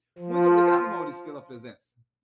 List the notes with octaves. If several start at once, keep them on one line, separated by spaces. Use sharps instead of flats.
F3